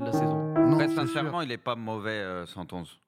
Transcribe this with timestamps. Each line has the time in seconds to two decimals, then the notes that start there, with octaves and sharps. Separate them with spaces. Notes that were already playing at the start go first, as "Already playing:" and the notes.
Already playing: C#4
0.13 D#3
0.56 E4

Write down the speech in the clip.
de la saison. Non, Après, c'est sûr. sincèrement, il est pas mauvais, euh, Santonze.